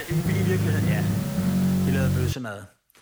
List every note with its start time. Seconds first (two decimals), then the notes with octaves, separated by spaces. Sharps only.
0.11 D#3
0.19 F3
0.26 G#2 D#3 F#3
0.82 D#3 F#3
1.10 F3 G#3
1.37 F#2 C#3 F#3 A#3